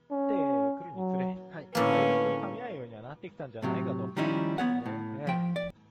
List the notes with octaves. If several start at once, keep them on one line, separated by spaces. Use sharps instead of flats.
C#4
F#3
A2 D3 A#3 C#4 B4
A2 C3 F#3
D#3 F3 G3 C#4 D#4 E4
B3 C#5 F#5
A2
F3 G5
D5